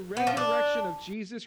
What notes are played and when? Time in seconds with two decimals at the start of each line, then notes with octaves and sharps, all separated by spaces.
0.17 B3
0.27 F3
0.37 D4